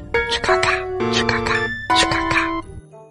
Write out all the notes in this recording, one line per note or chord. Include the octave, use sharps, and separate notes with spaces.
A#4 G#6 C#7
F#4 E5
A#2 A#3 A4 D6
A6
E4 F#5 B5 C6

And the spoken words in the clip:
哧咔咔，哧咔咔，哧咔咔。